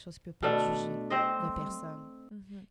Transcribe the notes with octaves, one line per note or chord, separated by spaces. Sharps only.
B2 A3 D4
C4 C5 D#5